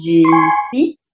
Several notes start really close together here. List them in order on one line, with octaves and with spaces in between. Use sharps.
C6 C#6 G#5